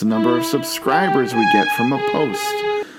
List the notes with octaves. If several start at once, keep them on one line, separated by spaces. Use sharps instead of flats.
E4
G4
G#5
G#4
G#4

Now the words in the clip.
the number of subscribers we get from a post.